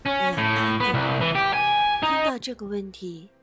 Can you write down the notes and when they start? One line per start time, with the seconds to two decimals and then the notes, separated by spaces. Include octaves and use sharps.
0.06 C#4
0.38 A2
0.80 B3
0.94 C2
1.21 E3
1.36 G4
1.54 G#5
2.03 D#4